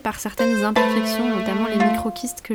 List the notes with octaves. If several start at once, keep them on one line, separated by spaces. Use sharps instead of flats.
C5
A3 B4 C5 A5
F4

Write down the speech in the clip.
par certaines imperfections, notamment les micro-kystes que